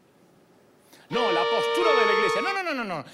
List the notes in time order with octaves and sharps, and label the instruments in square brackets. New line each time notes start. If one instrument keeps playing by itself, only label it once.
[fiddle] A#4 [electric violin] D5
[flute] A4 [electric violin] C#6 D#6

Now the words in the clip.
No, la postura de la iglesia. No, no, no, no, no.